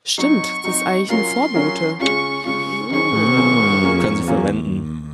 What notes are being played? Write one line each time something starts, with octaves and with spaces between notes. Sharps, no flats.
F#3 C4 D#4 C#6
F#3 C4 D#4
F#3 C#4 F4 A#4 C6
F#3 C#4 F4 A#4
C#3 G#3 C#4 F4 C#6
C#3 G#3 C#4 F4 C#6
D#3 F#3 C#4 G#4 C5 C#6
D#3 F#3 C#4 G#4 C5
F#3 A#3 C#4 F4 G#4
F#3 A#3 C#4 F4 G#4